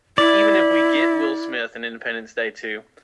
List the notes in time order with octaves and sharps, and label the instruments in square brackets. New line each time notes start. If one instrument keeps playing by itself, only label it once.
[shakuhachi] E4 [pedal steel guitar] D5